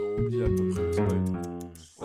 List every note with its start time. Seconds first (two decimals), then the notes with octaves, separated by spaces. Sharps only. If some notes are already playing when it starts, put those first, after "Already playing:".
Already playing: G#4
0.18 A#2
0.31 F#4
0.46 F#2
0.75 F2 G#4
0.97 G#2
1.05 F#2
1.34 F2